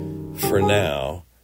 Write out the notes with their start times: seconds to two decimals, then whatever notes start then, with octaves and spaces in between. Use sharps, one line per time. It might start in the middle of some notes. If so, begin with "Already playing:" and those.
Already playing: F#2 D#3 G3
0.43 E2 C#3 E3 G4
0.61 G#4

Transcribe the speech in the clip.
for now